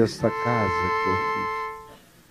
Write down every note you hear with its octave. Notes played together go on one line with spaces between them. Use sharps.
A4 C6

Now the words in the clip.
esta casa que eu fiz.